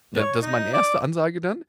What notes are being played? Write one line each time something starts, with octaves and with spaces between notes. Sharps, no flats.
C#5
D#4
D5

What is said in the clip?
Ja. Das ist meine erste Ansage dann.